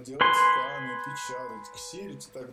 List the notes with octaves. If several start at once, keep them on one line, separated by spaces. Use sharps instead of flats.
B4 G#5 C6